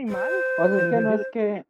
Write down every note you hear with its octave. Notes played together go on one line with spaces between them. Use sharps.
C5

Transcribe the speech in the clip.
y mal. O sea, es que no es que...